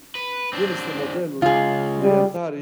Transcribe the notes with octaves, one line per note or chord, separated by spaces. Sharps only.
B4
C4 D4
C#2 F4 G#4
G3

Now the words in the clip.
El este modelul de iertare.